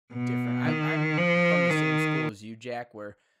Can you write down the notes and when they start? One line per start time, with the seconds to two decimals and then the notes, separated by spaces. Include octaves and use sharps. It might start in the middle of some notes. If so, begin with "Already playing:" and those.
0.13 B2
0.64 D#3
1.17 F3
1.69 D#3